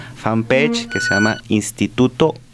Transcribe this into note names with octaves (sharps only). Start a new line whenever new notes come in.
A#3
F#6